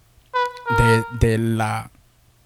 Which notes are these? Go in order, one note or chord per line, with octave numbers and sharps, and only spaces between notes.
B4
A#4